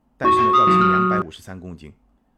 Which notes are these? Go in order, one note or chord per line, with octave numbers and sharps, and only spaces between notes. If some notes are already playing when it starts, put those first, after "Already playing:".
F#4 C#6
D#6
F#3
F6